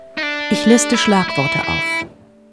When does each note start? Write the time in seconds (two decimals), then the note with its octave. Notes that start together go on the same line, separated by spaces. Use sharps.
0.18 D#4
0.23 D4
0.94 E4
1.29 E4
1.64 E4